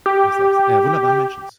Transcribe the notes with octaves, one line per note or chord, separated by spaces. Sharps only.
G4